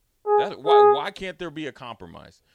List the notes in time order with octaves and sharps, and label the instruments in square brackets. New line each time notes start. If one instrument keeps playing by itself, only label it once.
[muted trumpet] G#4
G#4